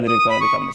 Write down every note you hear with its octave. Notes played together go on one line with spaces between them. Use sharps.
D#6
D#6
B5
C#6